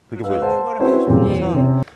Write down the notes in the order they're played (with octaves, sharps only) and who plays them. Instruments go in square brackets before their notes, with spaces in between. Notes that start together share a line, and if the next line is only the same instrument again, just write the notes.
[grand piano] B4 F5 E6
C5 F#5 A5
C4 C#4 E4 F#4 B4 C5
A#2 C#3 F#3 G3 C4
E2
C3 C4 C#4